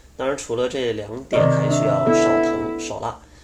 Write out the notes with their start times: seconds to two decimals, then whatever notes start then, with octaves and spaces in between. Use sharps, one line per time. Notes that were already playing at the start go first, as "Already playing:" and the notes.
1.33 C3 D#3 D5 D#5
1.71 D4 E5
2.07 B3 E4 A4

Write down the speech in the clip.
当然，除了这两点，还需要少糖少辣。